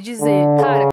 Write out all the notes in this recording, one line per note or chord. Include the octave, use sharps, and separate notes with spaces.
D3
C#3